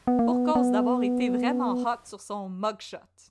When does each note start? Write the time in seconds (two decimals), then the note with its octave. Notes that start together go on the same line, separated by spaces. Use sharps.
0.07 B3
0.19 A#3
0.30 B3
0.55 B3